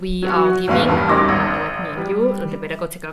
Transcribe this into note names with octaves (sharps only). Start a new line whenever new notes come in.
F#3 F#4
E2 G#2 A3 B4 F5
E2 G2 A#4 A5 B5
D2 G3 C#4 D#4 D6 A#6
G#1
G3